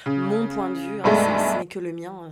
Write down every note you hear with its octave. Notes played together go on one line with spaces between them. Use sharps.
C#3
B1 G2 G#3 A3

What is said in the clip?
mon point de vue. Hein. ce n'est que le mien, hein.